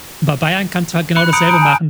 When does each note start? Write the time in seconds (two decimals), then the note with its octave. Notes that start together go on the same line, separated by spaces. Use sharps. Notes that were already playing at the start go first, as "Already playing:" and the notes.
1.16 B5 F#6 C#7
1.33 A#5 D#6 G6 C#7 D7
1.49 A5 D7
1.62 G#5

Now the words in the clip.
Und bei Bayern kannst du halt genau dasselbe machen.